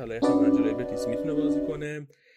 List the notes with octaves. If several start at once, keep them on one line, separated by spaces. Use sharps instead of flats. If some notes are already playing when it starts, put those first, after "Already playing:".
C#4 D4 F#4 B4 D5 D#5